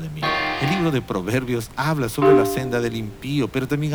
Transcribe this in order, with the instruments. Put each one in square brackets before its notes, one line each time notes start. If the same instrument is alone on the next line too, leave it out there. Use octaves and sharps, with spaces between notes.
[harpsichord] D#3 C#5 [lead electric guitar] F4 G4 [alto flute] G5
[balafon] D4 G4 F5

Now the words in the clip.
de mí. El libro de Proverbios habla sobre la senda del impío, pero también